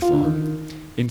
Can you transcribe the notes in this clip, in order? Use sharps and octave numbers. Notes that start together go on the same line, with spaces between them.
F4
D3
D#3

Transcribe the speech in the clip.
for ham. En